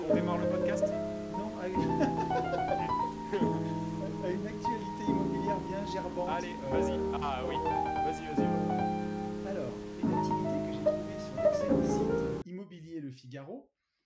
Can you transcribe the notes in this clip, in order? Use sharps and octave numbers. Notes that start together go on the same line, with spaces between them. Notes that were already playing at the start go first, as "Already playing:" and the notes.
G#2 F3 G#3 D#5
C5
C#5
C5
D5
D#5
E5
A#5
D2 C3 E3 A#5
A5
G#5
A5
F#5
F5
F#5
G5
A5
B5
A#5
G#2 E3 G#3
A#5
D2 C#3 E3 G3
A#5
A#5
D#2 D#3 G3
A#5
A5
G5
G#5
G5
G5
G#2 F3 G#3
F#5
G5
G#2 D#3 F#3
A5
A#5
A#5
E5
D#5
E5
D#5
D5
C#5
D2 C#3 E3 G3 C5
G4
G#4
A4
A#4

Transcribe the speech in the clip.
On démarre le podcast? Non, à une... à une actualité immobilière bien gerbante. Allez, vas-y. Ah oui, vas-y, vas-y, vas-y. Alors, une activité que j'ai trouvée sur l'excellent site euh, Immobilier Le Figaro,